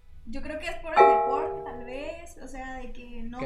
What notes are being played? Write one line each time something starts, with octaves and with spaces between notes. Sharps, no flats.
G4 A#4 E5 F5 G#5 E6